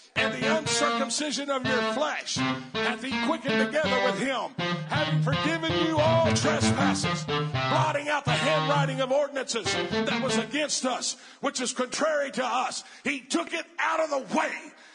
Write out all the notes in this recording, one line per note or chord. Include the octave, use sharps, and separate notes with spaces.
A3
A3
A#3
A3
C3
A3
A#3
A3
G3
F3
D#3
F3
F3
C3
A#2
A2
A2
A2
G2
F3
D3
C3
D#3
G3
F3
A3
A#3
A3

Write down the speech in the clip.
and the uncircumcision of your flesh, hath he quickened together with him, having forgiven you all trespasses, blotting out the handwriting of ordinances that was against us, which is contrary to us. He took it out of the way,